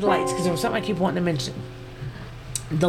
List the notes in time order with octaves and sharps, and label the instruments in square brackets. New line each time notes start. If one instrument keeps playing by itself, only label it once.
[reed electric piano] C#4 F#4 C5 G5 C6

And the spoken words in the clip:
the lights because there was something I keep wanting to mention. The